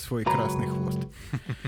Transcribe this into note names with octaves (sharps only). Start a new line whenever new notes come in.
C#2 F#2 F#3 B4 A#5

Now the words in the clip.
свой красный хвост.